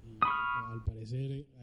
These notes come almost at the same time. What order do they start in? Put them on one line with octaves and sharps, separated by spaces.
D#6 B5 C#6 F6